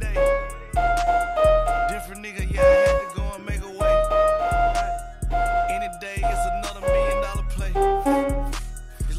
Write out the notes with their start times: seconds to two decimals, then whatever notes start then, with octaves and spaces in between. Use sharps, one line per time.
0.16 C#5
0.76 F5
1.07 F5
1.37 D#5
1.67 F5
2.59 C#5
3.80 D#5
4.11 D#5
4.41 F5
5.32 F5
6.24 F5
6.84 C#5
7.75 G4
8.06 C#4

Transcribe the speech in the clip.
day. Different nigga, yeah, I had to go and make a way. Any day, it's another million dollar play. It's